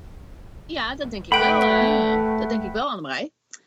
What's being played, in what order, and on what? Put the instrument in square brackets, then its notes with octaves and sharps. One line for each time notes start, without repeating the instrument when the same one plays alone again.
[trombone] A3 [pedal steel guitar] B4 B5 [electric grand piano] F#5 G5 D7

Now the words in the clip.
Ja, dat denk ik wel. Uh, ja. Dat denk ik wel, Annemarij.